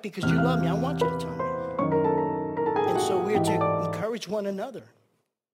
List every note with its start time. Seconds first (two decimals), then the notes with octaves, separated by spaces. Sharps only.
0.23 E2 C3 E3 F6
0.30 F#6
0.38 F5 F6
1.01 B4 B5
1.39 C5 C6
1.79 F#2 D#3 C#5 C#6
1.92 A#4 A#5
2.04 A4 A5
2.17 A#4 A#5
2.56 A#4 A#5
2.66 A4 A5
2.76 G#4 G#5
2.86 G4 G5
2.96 F#4 F#5
3.35 G#2 E3 G4 G5
3.47 A4 A5
3.61 D5 D6